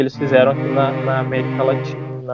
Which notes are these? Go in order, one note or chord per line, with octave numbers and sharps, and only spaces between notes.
A#2 D3
C3 D#3
C3 D#3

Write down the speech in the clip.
eles fizeram aqui na, na América Latina, na